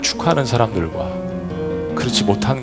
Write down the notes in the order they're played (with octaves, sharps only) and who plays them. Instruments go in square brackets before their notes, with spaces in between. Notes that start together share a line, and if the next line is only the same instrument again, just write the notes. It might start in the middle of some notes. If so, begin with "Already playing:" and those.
Already playing: [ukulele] C#4
[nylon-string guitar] A#3
D#3
C3
C3
F#3
F2
F2
D#3
C4
D#2
[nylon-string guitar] G#3 [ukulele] F4
[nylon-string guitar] G#3